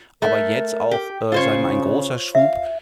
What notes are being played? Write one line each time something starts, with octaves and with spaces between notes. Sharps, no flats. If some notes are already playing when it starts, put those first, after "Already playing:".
A3 A#4
G4
C#3 F4 C5 C#5
E5 F5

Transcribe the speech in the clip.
aber jetzt auch, äh, sagen wir, ein großer Schub,